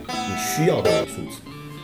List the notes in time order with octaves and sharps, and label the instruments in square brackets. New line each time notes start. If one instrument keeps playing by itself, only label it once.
[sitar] B3 E4
[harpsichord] A1 E2 [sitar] C4 G4 [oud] A4 [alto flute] D#5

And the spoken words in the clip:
你需要的美术纸，